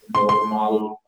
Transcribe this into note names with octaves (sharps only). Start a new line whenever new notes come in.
C6
C6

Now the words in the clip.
նորմալ